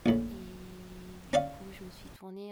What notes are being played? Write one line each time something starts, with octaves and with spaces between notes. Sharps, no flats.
A#1 A2
C#4 D5 F5